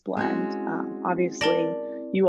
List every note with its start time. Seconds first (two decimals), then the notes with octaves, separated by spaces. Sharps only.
0.17 G#3 C4 C#4 E4 F#4
1.41 A#4 D5 A5 A#6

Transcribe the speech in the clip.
blend, um, obviously you